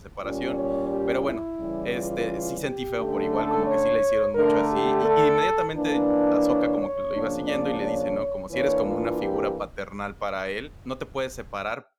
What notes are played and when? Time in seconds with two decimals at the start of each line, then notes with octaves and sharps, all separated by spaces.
0.21 A#2 G3 C#4
0.55 C#5
0.90 G4
1.24 E4
1.59 C#3 E3 G3
1.94 F4
2.62 G4
2.97 D3 A3 C#4
3.32 A4
3.67 C#5
4.35 D3 A3 D4 A#4
4.71 G4
5.05 A4
5.74 E3 A#3 D4
6.43 C#5
6.78 C#5
7.12 C#3 F3 A#3 D4
7.47 D5
7.82 C#5
8.51 E3 A#3 D4 C#5
8.85 F4
9.20 G4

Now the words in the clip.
separación, pero bueno, este, sí sentí feo por igual, como que sí le hicieron mucho así, y, y inmediatamente Ahsoka como que lo iba siguiendo y le dice, ¿no? Como si eres como una figura paternal para él, no te puedes separar.